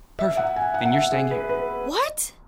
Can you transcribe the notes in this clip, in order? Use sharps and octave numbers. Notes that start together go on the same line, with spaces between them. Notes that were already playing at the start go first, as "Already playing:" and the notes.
E5
F#5
G#5
F#5
F#5
E5
G#4
B4
B4